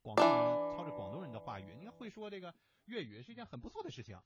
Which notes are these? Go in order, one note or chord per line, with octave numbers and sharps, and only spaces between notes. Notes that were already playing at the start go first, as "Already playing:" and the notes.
E3 D4 D5